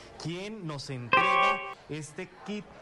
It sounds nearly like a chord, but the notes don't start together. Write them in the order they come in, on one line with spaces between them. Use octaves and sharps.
C5 G4 C#5